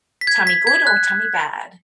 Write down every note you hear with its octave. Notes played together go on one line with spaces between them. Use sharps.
B6
G#6
B6
G#6
F#6